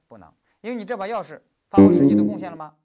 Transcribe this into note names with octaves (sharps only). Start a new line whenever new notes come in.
G2
F3
C#3
G#2